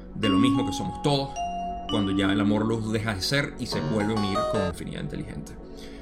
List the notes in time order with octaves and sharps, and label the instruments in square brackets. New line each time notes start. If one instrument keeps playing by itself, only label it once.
[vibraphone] C#4
G#5
F5
D4
[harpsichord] D#2
G#5
F#4
D#5
D3